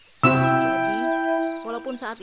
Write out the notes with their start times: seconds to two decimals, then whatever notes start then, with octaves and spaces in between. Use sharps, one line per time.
0.23 C3 C4 E4 F#4 G5 E6